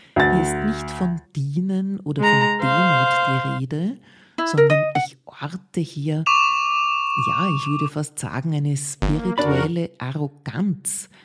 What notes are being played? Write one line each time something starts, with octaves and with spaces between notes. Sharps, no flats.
D2 A6
G#3 A#5
C5 F5
E4
A#4
D#5
F#5
C#6 D6 E7 F7
G1 A#3
F2 D4 F#4 A#4 D5 B5